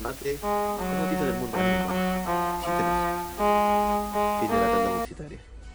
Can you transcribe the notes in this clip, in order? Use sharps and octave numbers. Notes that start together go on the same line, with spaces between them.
G#3
F#3
F#3
F#3
F3
F3
G#3
G#3
A#3